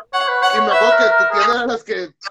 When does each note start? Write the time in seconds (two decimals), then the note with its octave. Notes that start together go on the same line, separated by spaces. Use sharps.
0.13 C#5 F#5
0.28 B4
0.42 C#5 F#5
0.57 C#5
0.72 B4 E5
0.91 A#4
1.11 A#4
1.31 G#4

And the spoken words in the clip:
Y me acuerdo que tu tienda era las que